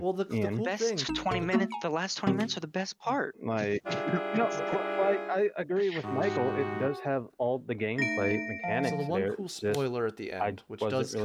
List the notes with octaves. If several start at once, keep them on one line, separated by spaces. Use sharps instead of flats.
G#1 D#4 E7
G#1 A#2 A4 F5 C6 C#7
A3 A#3 F#4 E6 A6
G#5 A#5 C#7
A#2 D#3 G3 C4 F#4 G4
G3 D4 E4 F4 G#4
G#2 F#4 G4
A3 D#4 E5 A#6 D7
F3 F5 A5